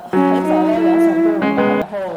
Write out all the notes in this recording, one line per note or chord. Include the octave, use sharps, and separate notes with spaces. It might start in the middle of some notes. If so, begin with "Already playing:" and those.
F#3 C#4
D#4
E4
G#3 C#4
G#3 B3